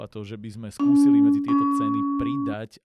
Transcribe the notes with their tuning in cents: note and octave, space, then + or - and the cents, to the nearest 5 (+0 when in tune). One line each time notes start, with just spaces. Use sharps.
C#4 +45
C#4 +25